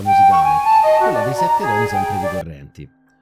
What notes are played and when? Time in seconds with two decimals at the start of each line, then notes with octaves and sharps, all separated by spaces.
0.05 G5
0.31 C#6
0.44 G#5
0.64 A5
0.82 D#5
1.01 F#4
1.13 D5
1.37 A#5
1.62 G#4
1.93 G5
2.23 D5